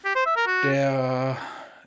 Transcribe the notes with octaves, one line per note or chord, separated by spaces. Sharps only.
G4
C5
E5
A#4
F#4